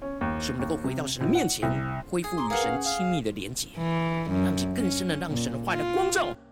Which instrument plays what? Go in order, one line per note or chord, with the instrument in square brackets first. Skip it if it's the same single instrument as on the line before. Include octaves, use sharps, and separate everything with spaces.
[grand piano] C#4
D#2
D#2
C3
A#1
F#5
C2
[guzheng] G#4
[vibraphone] A#5 D6 [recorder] C6
[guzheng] G#4 F#5 [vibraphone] A#4 B4 [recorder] F5
[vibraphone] C#4
[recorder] F5 [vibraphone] D#6
[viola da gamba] E3
F#2
C#4
A#2
F4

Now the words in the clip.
使我们能够回到神的面前，恢复与神亲密的连结，让其更深的让神的话语来光照